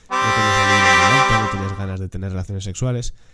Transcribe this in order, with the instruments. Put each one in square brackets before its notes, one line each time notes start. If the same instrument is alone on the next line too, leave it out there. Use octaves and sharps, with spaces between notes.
[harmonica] G3 C4 G4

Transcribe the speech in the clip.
no tenías la libido muy alta, no tenías ganas de tener relaciones sexuales,